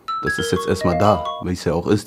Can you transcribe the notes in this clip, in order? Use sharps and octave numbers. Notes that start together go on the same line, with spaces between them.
E6
G#6
A#4
C#6
D#5
F5
B5
C#6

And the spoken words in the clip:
Das ist jetzt erstmal da, weil es ja auch ist.